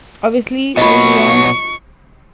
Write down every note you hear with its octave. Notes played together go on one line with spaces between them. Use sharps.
B2 F#3 F4 D#5 C#6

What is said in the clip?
obviously we learned.